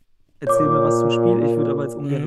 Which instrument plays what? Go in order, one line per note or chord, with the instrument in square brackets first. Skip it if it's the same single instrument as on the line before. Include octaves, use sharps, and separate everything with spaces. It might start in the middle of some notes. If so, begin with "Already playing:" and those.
[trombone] A#2 [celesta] C#5 D6